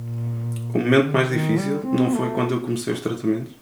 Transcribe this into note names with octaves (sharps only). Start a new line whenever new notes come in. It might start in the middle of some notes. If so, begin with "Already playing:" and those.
Already playing: A#2
D3
D#3
G3
C4
A3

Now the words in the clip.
O momento mais difícil não foi quando eu comecei os tratamentos.